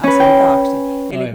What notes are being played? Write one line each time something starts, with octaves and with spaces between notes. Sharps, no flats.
C#4 B4
G5